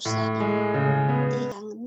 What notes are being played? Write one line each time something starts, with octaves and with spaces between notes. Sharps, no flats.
A2
G#3
C#3
B3